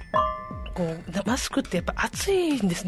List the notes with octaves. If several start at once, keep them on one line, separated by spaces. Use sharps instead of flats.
D#5 C6 D6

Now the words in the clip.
こう、マスクってやっぱ暑いんです。